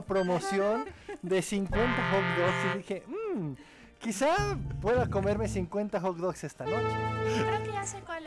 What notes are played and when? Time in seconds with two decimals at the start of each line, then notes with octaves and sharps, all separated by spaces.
0.15 G6
0.27 B3
0.42 G4
0.58 D5
0.73 A4
1.74 C3 F3
4.37 D1 A#1 C#3
4.97 E2 G2 A#2 D3
5.36 C2 A2 A3
6.65 E2 A2 A4